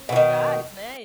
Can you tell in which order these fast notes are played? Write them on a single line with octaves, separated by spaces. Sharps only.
B2 E3 D#3